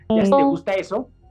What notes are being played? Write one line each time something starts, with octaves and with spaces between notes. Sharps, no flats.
A3
G3
C#4